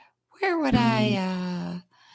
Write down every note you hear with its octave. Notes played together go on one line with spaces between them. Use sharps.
B2 A3 C4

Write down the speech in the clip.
where would I, uh,